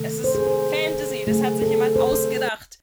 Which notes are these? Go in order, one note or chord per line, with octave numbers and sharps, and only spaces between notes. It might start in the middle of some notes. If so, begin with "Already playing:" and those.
Already playing: C3 D#3 A3 A4
C5
G#4
C5
C#3 F#3 A3 G#4
A4
C5